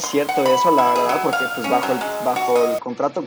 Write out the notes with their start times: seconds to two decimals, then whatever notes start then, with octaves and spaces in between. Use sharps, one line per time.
0.04 C6
0.29 F#5
0.46 B5
0.78 E4
0.96 G#4
1.09 F#3
1.33 F5
1.64 C#4
1.83 F#3
2.01 G#3
2.36 F#4
2.55 D#5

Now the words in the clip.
cierto eso, la verdad, porque pues bajo el, bajo el contrato